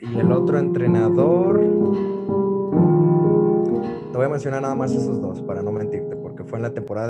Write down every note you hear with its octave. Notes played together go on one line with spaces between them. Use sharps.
G3
F3
F3
A#3
G#3
G3
G3
D#3
F3
G#3
A#3
C4
A#3
G#3
A#3